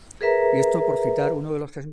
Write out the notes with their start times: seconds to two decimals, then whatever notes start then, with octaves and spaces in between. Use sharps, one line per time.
0.21 G#4 A#4 B4 E5 A#5